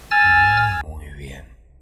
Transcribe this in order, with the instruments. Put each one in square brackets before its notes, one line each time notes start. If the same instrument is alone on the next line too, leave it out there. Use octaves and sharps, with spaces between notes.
[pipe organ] G#5 E6 F6 A6